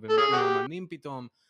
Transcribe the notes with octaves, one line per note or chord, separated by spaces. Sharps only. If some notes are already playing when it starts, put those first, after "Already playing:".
A4
C#4 G#4
F#4
G4